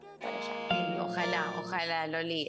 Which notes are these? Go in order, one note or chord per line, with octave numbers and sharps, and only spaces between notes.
G#3 A#3
F3 F#3 A3 F5
A#4 D5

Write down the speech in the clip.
por allá. Sí, ojalá, ojalá, Loli.